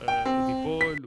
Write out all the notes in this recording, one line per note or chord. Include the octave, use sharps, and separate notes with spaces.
G5
C4
B6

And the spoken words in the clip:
آه، وديبول